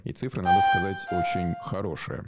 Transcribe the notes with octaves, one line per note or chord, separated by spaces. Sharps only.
G5
F5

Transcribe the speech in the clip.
И цифры, надо сказать, очень хорошие.